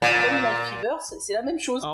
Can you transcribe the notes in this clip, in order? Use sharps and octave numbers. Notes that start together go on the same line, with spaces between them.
A#2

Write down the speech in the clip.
Comme Night Fever, c'est c'est la même chose.